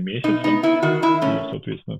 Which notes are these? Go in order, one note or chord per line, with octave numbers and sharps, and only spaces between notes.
B2 D#4
B3 D#4
B3 E4
D#3 F#4
D#3 E4
A3 C#4